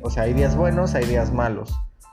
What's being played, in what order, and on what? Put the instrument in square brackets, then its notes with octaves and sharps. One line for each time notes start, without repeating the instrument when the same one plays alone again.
[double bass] D2
C2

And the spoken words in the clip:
O sea, hay días buenos, hay días malos.